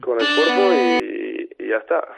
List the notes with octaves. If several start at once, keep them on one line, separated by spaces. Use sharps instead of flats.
D4
B3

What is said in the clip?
con esfuerzo y, ya está.